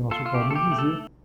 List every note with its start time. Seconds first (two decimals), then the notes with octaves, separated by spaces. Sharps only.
0.11 F4 A4
0.26 F4
0.34 G4
0.41 A3
0.51 A4
0.56 G4
0.71 A3
0.79 A4